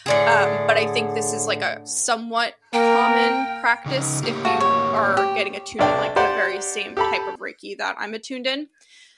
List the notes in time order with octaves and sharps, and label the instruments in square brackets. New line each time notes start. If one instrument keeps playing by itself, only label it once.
[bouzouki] A2 D3 G#4
[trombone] A#3 [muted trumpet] A#4 [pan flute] G5
[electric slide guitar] C#3 D#4
A2 A#3 G4
[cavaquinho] F#4 A4 F5
C#5
G4
[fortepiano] B1 C3 D4 G5
G4 C5 D5 F#5
G4 A4 B5